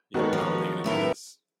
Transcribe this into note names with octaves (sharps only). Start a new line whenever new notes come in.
D#3 G#3 B3 F#4 A4 C#5
F3
F#2 A2 D#3 B3 E4 A#4